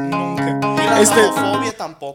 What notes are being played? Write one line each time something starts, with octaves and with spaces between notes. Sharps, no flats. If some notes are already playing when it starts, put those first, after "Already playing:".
Already playing: C#3 C#4
G#3
C#3
G#3
D#4
A2 C#4
G#3 C4 D#4
A2 C#4
C4